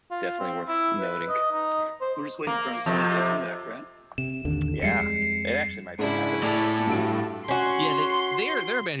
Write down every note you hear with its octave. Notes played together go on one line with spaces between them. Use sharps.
F4
C4
E4
B4
D#5
D#4
C5
A#3
F2 C3
C3 E7
A1 D#2 D3
F2 G3 G#3 C7 C#7
G#2 C#3 C#4 D4 E4
A2 A4 D5
G2 F#4 D7
C#4 F#4 C6